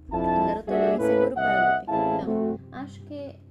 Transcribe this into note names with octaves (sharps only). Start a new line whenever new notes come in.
F2 D4 E4 A5
G3 D4 F#4 G#4 D5 E5
A2 A#3 C#4 E4 A4 B4
C2 D#5 E5 F#5
A1 C4 E4 G#4 F5 A5
A3 C4 F#4